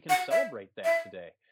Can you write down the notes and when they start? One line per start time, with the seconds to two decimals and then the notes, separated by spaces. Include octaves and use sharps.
0.10 F#5
0.31 E5
0.84 E5